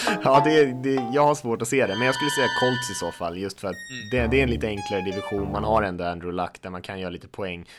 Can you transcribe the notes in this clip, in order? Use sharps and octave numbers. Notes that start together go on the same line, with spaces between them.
D#4 G#4
C#3 E4 A5
G4
A#5 B5 F#6 G6 A6
A#6
D2
G#5
D5
D2
D2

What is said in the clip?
ja, det, det, jag har svårt att se det, men jag skulle säga Colts i så fall, just för att Mm. det, det är en lite enklare division. Man har ändå Andrew Luck där man kan göra lite poäng.